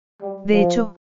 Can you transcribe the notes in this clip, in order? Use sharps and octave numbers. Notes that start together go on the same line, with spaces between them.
G3
F3